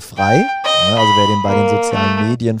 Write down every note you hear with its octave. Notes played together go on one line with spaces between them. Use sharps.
G5
D#5
B5
A#3
A3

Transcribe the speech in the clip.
frei. Also wer den bei den sozialen Medien